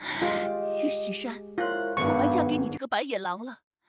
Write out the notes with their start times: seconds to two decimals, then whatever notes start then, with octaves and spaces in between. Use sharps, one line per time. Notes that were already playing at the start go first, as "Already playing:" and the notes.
0.22 G#3 F4 G4 D#5
1.58 E4 F4 A#4 C5 C#5 F#6
1.97 D#1 G#1 G2 F#3 B3 C#6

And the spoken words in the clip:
岳喜山，我白嫁给你这个白眼狼了。”